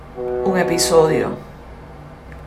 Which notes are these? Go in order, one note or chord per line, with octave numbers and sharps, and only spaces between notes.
B2 B3 F#4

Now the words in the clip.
un episodio.